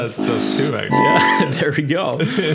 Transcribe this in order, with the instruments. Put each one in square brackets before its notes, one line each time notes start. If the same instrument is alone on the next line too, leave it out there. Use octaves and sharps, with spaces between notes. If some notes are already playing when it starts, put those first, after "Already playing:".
[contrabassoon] G#1
[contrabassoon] G1 [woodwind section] A5 B5
[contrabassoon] F#1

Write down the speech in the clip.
that stuff too, actually. Yeah, there we go.